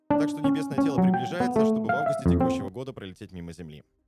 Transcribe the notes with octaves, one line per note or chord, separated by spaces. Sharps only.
D4
C#4
C#4
F#3
G5
B3
A3
F5
E5
F2
C4